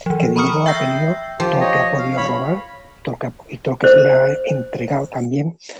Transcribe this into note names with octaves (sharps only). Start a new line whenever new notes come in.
E3 F3
A#5 B5 C#6 D#6 F6 C#7
E5 G5 E6 G6 A#6 C7
F3 G4
C#5 D#5
F5
C#5 B5
C5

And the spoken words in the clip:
Que dinero ha tenido todo lo que ha podido robar y todo lo que se le ha entregado también